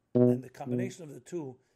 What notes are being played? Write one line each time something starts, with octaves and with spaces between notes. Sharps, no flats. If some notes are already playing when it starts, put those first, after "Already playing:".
B2
B2